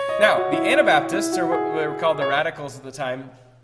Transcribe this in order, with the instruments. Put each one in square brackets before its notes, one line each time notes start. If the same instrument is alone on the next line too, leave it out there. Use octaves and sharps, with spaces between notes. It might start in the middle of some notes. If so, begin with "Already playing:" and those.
Already playing: [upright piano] C#5
D#5
C#5
F#4
E4
E4
F#4
G#4
C#5